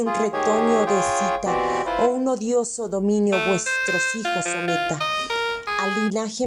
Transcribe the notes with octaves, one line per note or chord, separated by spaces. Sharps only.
F4 G#4
D#3 G4 G#4 C#5
F4 G#4 C#5 G5
B2 E3 C4 F#4 G4 D5
E4 F4 B4 C5
A3
C5
C5
F4
F3
F4
D#5
A#4
G#4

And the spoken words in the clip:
un retoño de cita o un odioso dominio vuestros hijos someta al linaje